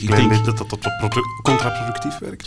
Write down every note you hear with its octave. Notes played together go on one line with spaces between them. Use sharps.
A4
F5
C6
A4 C5 E5 D#6
G4 F5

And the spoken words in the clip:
een klein beetje, dat dat contraproductief werkt?